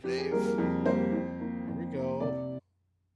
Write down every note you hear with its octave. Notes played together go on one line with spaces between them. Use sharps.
F2 G4
G#4
D#3 G3 A#3 A#4
A#4
F2
D#3 G3 A#3 C5
F2
D#3 A#3
F2
D#3 A#3
C3 D5